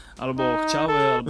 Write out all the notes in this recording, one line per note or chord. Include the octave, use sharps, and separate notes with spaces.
D#4
A4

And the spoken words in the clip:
albo chciały, albo.